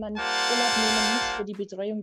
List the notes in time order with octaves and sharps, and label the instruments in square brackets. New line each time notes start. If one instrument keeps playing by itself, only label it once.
[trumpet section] G3 A#3 F4 C5 F#5 A5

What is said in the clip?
man Urlaub nehmen muss für die Betreuung